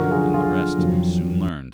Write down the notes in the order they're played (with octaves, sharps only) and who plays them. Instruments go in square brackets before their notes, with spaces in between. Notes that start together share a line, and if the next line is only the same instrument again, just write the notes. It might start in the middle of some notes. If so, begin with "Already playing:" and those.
Already playing: [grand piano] F#2 D3 F3 F#4 A#4
F4 G#4
F4 G#4
F2 D#3 F#3